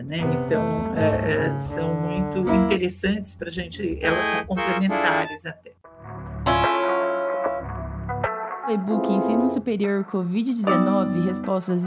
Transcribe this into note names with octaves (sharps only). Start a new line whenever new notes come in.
C3 B3
A3
G#2 A3
C#3
D3
A#3 E4
A3 E4 G#4 D#5 G5 G#5
F4 G#4 A#4 C#6 E6 G6
D4 E4 F4 G#4 A4
A5
C#4 E4 F4
B3 C4 E4 F4 G#4 A4
G3 B3 D#4 D5 D6 E6